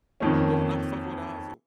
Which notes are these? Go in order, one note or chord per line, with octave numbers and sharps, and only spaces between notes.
F2 D#3 A#3 C#4